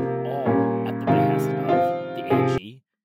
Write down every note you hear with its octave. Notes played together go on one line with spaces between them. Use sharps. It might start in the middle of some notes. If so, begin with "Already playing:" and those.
Already playing: C3 F3 A#3
A#2 G3 A#3 C#4
C3 D#3 G#3 F4
F3 C4 F4
C3 F3 C4 G#4